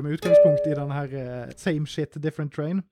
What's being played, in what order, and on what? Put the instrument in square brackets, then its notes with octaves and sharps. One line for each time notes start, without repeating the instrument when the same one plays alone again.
[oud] G#4 D5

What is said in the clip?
jo med utgangspunkt i denne her eh, same shit, different train.